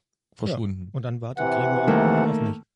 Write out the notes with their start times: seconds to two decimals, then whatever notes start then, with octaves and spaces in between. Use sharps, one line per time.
1.37 C3 E3 F#5
1.87 D#3 A3 A#3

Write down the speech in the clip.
verschwunden. Ja, und dann wartet Gregor unten auf mich.